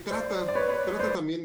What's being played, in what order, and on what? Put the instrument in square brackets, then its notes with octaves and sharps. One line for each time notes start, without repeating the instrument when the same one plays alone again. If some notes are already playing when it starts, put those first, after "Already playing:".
[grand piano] C5 D5
D5
B4 C#5
C5 D5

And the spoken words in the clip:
trata, trata también